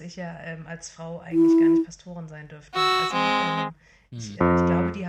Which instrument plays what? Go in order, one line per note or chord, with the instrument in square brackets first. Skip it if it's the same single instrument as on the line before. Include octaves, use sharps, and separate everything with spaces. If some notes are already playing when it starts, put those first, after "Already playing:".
[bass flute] E4
[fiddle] F#4 E6
G#3 C4
[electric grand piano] F2